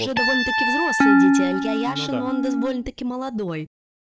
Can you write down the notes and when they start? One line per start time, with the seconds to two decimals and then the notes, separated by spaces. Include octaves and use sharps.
0.17 A5
1.00 C#4